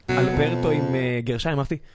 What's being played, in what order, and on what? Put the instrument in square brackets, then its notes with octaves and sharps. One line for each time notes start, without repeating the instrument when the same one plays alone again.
[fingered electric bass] B2 [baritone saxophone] F#3
[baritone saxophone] F2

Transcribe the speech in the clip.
אלברטו עם uh, גרשיים, אמרתי,